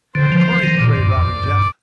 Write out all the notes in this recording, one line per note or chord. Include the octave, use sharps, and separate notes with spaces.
D3 C5
F3
F3
D#3
A#2 D5
G2
F2
G2